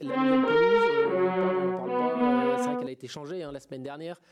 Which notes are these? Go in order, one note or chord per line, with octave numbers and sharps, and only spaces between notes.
C4
A#4
F#3
B3
B3